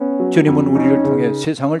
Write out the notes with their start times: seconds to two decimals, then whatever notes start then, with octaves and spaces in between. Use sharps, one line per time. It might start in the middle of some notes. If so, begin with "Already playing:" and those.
Already playing: B3 C#4
0.19 F#3
0.47 F2
0.75 C#4 D#4
1.04 C#3